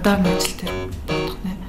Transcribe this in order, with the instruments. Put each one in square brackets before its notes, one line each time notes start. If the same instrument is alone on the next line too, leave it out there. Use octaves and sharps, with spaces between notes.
[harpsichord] D#3 F#3
F#2
D#3 F#3